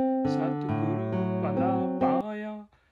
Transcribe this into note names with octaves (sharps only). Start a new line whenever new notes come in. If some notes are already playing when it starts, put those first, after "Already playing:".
Already playing: C4
D3
A2
F#3
C4
C4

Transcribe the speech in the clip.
ਸਤ ਗੁਰੂ ਭਲਾ ਪਾਇਆ,